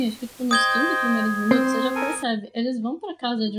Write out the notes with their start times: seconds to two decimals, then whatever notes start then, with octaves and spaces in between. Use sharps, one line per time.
0.51 C5 D#5 G5 D#6 G#6 G7
1.51 C4 C5 C6
1.95 A4 A#4 G#5